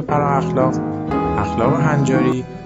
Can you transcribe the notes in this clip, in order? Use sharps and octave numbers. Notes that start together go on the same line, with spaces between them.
E2 B2 G#3
G#2 D#3 A#3
E3 G#3 C#4 G#4
E2 C#3 G#3 B3 E4
D#3 A#3 D#4 F#4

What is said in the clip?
فرا اخلاق، اخلاق هنجاری،